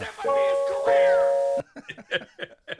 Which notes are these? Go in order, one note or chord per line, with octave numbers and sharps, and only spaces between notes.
A#4 C#5 G#5 C#6
A#4 C#5 F5 A#5